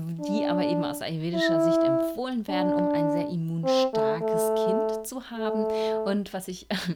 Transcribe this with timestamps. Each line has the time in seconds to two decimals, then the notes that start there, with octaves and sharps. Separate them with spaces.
0.20 D4
1.34 E4
2.50 D4
3.65 C4
3.93 A3
4.22 A3
5.37 A3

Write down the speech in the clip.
die aber eben aus ayurvedischer Sicht empfohlen werden, um ein sehr immunstarkes Kind zu haben. Und was ich